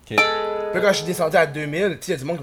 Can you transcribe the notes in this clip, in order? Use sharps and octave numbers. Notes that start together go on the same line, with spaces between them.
G#3 B3 A4 D7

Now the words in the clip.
Ok. Puis quand je suis descendu à 2000, tu sais, il y a du monde qui